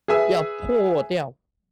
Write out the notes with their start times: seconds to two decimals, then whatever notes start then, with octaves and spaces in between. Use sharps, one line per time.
0.08 G#4 B4 E5 G#5 E6